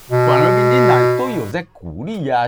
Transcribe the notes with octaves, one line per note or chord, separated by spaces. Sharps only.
B2